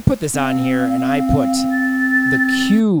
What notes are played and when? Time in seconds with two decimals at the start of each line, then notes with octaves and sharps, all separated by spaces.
0.34 C4 F5
1.71 A6